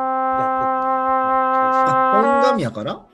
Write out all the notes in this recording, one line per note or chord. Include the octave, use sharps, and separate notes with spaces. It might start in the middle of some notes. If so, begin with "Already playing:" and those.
Already playing: C4
C#4